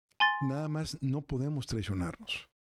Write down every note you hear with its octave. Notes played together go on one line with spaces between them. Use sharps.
G#5 C6 A6